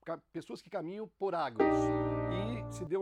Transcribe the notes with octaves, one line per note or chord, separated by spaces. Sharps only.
A#1 D4 D#4 G4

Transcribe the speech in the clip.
pessoas que caminham por agros e se deu